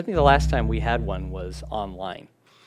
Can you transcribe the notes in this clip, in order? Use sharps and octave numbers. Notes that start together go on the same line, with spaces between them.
B1 D#3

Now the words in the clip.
I think the last time we had one was online.